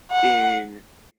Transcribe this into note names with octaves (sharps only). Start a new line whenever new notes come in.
F#5